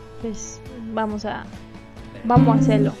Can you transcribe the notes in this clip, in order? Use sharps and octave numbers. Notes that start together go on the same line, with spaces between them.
D#3 C4 C#4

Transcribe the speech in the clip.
pues vamos a vamos a hacerlo.